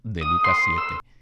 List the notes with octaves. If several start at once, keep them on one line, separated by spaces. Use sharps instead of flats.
D#6
C6
E6